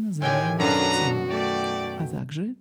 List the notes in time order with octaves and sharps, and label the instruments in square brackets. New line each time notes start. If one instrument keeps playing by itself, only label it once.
[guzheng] A2 D#3 G4 [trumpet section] G#3 G5 [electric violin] G#5
[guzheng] F#2 B2 F5 [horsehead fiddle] D4 A4 [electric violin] F#4 [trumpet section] B4 A#5
[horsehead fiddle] A3 G5 [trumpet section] D5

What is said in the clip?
называем телом, а также